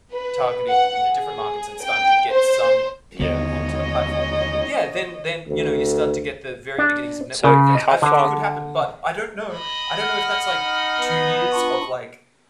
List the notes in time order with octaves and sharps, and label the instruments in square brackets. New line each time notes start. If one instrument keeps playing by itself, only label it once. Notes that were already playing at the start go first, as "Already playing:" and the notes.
[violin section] B4
F#5
G#4
G5
C5
[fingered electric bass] D#2 D3 B3 [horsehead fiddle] C#5 D#5
[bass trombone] D2
[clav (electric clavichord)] D4
C#3
D#5
D3
[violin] D#5 B5
[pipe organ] F#5 F6
[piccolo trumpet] D#4
[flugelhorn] B3
[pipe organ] D4 F4 [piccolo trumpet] C#6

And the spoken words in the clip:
targeting you know different markets and starting to get some people Yeah. onto the platform, yeah, then then you know you start to get the very beginnings of network So effects. how I think far- it could happen, but I don't know. I don't know if that's like two years of like